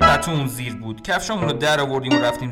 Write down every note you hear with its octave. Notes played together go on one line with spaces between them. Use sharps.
D#2 E5 G#5 B5 E6
A#2
D4 A#5